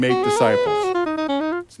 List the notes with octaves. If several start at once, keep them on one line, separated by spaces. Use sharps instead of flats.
F#4
G#4
A#4
B4
G#4
F#4
F4
D#4
D#4
C#4
D#4
F4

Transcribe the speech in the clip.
make disciples. It's